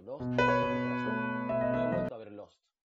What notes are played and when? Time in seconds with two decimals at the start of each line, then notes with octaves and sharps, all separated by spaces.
0.20 B2
0.38 B4
0.48 C#5
0.62 B2
1.06 A3
1.49 B2 E5
1.61 D#5
1.74 E5
1.92 F#3 D#5